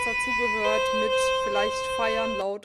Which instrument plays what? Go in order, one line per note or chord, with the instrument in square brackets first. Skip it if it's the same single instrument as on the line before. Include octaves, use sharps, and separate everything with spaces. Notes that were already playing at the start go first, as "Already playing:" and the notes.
Already playing: [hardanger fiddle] B4
C5
C5
C5